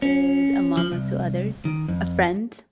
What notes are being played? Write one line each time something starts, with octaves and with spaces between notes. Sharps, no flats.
C#4
F3
C2
D#3
F2